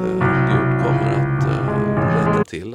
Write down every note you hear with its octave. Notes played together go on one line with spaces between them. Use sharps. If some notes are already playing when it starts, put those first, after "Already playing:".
Already playing: F#3
C2
C2
C#2
C#2
C2
G#3
A1
G#3